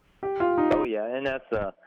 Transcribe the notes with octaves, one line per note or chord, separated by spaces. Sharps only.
G4
F4
D#4